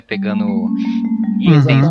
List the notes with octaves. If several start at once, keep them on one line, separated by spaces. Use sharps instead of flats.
G3
A3
A#3
C#4
A#3
A3
G3